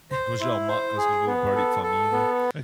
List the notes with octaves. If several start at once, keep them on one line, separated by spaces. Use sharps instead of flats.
C5
E4
C5
G#4
B3
A4
A4
B3